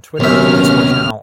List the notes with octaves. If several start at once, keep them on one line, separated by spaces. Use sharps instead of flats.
D#2 C3 F#3 A#3 B3 C#4 E5 F6